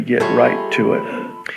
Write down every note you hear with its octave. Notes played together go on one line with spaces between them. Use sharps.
G3 F4 G#4 A4 C#5 D#5 E5 B5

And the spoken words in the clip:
get right to it.